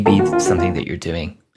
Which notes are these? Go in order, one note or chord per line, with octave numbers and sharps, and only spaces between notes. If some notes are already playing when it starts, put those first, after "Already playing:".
D#2 D3 F3 A4
F#4
F4
F#4
F4